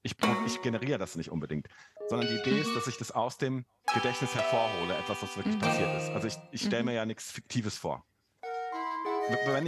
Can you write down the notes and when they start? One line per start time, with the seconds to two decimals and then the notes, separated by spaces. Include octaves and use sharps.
0.23 F#3
1.97 G#4 D#5
2.23 F#5
2.45 F#4
2.63 A#4 D6
3.88 B3 G4 G#5 E6
4.39 E5
5.63 D#3 F3 G5 D6
8.43 A#4 F#5
8.72 E4 C6
9.05 E4 G#4 F#5
9.21 D#5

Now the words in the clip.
Ich, mhm. ich generiere das nicht unbedingt, sondern die Idee mhm. ist, dass ich das aus dem Gedächtnis hervorhole, etwas, was wirklich mhm. passiert ist. Also ich, ich stelle mhm. mir ja nichts Fiktives vor. Wenn